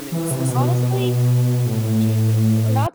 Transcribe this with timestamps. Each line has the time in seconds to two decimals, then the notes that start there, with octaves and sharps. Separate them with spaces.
0.12 E3
0.31 C3
0.50 B2
1.66 A2